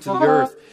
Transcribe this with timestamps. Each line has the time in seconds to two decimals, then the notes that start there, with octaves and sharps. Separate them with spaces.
0.07 G3
0.13 F#4
0.20 D#4
0.26 C4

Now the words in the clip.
to the earth.